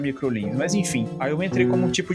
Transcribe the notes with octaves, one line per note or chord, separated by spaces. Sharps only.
D3 D#3 F3
B2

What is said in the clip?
Microlins. Mas enfim, aí eu entrei como um tipo